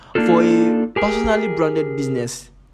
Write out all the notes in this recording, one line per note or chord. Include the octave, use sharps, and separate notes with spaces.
A#3 D4 D#4 F4 A4
G4 G#4 A#4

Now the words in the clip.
for a personally branded business